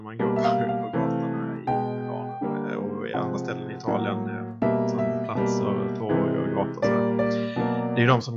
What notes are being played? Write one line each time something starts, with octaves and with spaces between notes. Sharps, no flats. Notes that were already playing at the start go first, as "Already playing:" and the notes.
B2 G3 A#3
E5
F5
F5
C3 E3 A3
B2 G#3 G5
D3 G3 A#3
C3 F3 G#3 F#5
A2 F#3 A#3
B2 G3 A#3 E5
E5
B2 G3 A#3
C3 E3 G#3
A#2 G3 A#3 D5
D5
B2 F#3 A#3